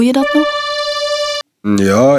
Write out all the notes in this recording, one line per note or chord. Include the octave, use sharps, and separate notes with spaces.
D5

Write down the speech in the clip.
je dat nog? ja,